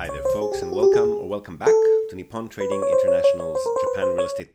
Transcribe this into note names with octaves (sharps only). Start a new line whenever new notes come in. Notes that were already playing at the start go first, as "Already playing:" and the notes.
C#5
C5
G#4
G4
G4
F#4
G4
G#4
A4
B4
C#5
C#5
C5
C#5
C#5
C#5
C5
A#4
C5
B4
C5
C#5